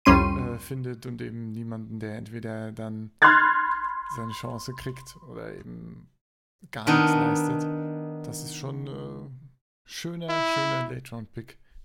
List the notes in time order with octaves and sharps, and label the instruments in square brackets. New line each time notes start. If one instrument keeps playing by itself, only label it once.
[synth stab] C2 F2 G3 C#4 C6 D#7
[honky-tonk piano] B5 C6 F6 F#6 G#6 A6
[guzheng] D#3 B3 D4 D#4
[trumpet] E4